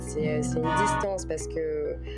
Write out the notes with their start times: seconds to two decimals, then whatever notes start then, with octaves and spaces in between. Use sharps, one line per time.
0.18 C3 F3 G#3 B3
0.64 B3 D4 D#5 A#5 C#6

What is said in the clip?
C'est, c'est une distance parce que